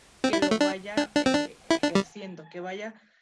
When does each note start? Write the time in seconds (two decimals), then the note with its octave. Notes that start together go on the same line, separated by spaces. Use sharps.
0.24 C4
0.33 E4
0.42 D4
0.51 A3
0.61 D4
0.97 D4
1.16 D4
1.26 C4
1.34 D4
1.71 E4
1.83 D4
1.95 G3